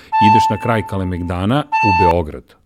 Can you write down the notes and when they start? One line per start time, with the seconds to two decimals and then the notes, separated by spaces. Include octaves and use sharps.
0.12 A5
1.71 A5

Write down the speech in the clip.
ideš na kraj Kalemegdana u Beograd.